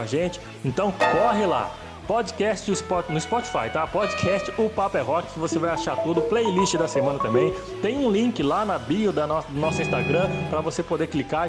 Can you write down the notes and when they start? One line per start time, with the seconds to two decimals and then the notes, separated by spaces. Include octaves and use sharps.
1.00 B2 D#5 F5 A5
2.72 A4
3.09 F#5
4.01 D5 D#5
5.52 E4
5.76 A5
5.98 E5
6.17 A#4
6.45 A#5
6.58 B5
6.76 D#5
6.95 C#5
7.20 C#6
7.34 F#4
9.63 F2 D3 E3 F#3 G3 G#5